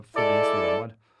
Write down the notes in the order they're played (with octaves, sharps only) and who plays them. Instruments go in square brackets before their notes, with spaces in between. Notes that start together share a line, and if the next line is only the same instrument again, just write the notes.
[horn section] G#3 E4 A4 [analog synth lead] D5